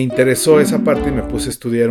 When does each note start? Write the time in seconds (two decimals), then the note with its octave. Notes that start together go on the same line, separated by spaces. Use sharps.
0.10 E4 F#4 D#5
0.50 G3 G#3 A#3 C4 C#4 F#4
0.94 A1 D2 D4 A4 F#5